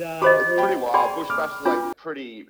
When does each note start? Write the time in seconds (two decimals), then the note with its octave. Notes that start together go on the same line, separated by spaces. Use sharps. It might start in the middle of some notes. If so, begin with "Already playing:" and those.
0.22 G4 C5 D#5 B5 D6
0.58 G5 B5
0.94 G#4 D5 G5 G#5 B5 C6
1.30 D6 F6
1.65 D4 F4 B4 B5 D6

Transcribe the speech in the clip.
Uh, It's really- pretty wild. Bush Bash is like pretty.